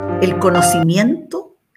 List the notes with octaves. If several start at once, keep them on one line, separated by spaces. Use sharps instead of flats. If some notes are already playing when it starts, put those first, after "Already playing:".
Already playing: G2
F3
F3
F3 F5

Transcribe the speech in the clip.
el conocimiento